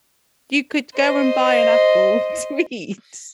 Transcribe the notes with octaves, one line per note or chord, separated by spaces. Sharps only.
C5 D#5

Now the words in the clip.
you could go and buy an apple to eat